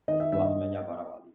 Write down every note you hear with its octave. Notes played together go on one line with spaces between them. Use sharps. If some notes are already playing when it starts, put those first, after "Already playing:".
D#3 D#5
E5
G2 E5
D#5